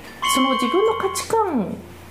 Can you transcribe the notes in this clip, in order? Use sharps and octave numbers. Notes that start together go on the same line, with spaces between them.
C6 C#6 C7 C#7 F#7 G7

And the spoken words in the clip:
その自分の価値観